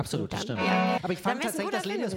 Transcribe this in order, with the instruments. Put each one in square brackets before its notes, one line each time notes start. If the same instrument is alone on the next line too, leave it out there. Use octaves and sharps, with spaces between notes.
[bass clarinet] F#3 [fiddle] A3 B3